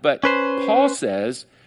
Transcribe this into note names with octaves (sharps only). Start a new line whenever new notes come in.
C#4 B4 C5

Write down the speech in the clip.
But Paul says,